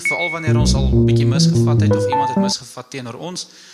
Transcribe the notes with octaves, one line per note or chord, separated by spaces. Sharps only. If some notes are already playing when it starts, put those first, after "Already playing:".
C#7
A#2
B1
C2
A#2
E3
A#2
G#2
B4
A5
G3